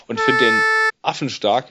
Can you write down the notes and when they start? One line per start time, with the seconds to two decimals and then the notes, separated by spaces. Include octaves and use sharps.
0.18 A4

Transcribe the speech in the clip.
Und finde den affenstark,